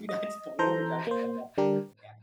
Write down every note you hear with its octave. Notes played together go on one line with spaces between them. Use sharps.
D#5
E3 A4 C5 A#5 G6
A#3 C5
D3 G3 D4 G4 A#4